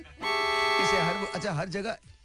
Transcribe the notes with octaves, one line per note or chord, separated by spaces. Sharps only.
G4 G#4 E5 A5 C#6